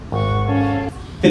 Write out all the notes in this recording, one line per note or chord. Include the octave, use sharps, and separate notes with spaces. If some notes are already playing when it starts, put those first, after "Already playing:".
G#1 F#5 C#6
C#4 A4 F5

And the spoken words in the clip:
في